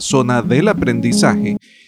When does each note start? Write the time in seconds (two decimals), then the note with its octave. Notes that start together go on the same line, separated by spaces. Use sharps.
0.10 G#3
0.44 F3
0.78 C#4
1.11 G#3